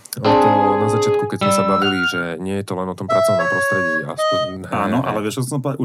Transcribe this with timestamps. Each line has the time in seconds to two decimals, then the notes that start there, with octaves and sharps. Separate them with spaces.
0.25 C4 D4 G#4
1.41 G3 E6
1.82 F#5 F6
3.09 E5
3.39 C#5
4.18 D#5